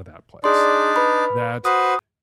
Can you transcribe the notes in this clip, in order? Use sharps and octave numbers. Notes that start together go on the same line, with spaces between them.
D4 D#4 G#4 D5 C6
B4 B5
F#4 B4 C5 D#6